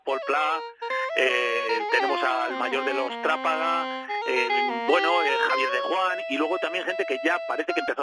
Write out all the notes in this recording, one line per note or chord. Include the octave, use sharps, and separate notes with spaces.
E5
C#5
C5
A#4
A#4
C5
E5
C#5
A#4
G#4
A#4
G4
F4
E4
C4
C4
A#3
C4
C#4
A#3
C4
G#4
A#4
A#4
G#4
A#3
G4
G#4
A#4
C5
C#5
E5
E5
F5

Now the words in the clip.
Paul eh, tenemos al mayor de los Trápaga, eh, bueno, eh, Javier de Juan, y luego también gente que ya parece que empezó